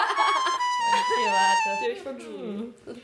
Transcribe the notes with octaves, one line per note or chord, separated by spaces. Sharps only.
C6
C#6
C6
B5
A#5
B5
A5
A#5
A5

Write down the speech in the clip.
meine private. Die habe ich von Julie.